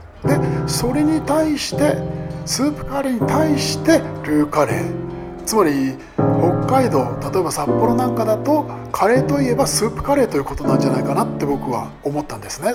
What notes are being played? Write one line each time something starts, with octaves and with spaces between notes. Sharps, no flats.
D2 C3 E3
F2 C3 D#3
G#1 G2 D#3
C2 C3 F3
A#1 G#2 D#3 G#3 C#4
A#2 G3 B3 D4 F4
D#2 D3 G3
D3 F3 A3 C#4 E4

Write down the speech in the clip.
でそれに対してスープカレーに対してルーカレーつまり北海道例えば札幌なんかだとカレーといえばスープカレーということなんじゃないかなって僕は思ったんですね。